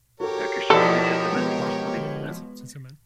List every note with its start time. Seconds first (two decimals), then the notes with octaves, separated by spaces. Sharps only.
0.20 F#4 G4 A4 A#4 C#5
0.70 B2 F3 E4 F4 A4 D5
1.32 G#3 B3